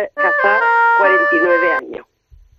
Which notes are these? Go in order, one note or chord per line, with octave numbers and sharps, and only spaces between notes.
D5
C5
A#4
D5
C5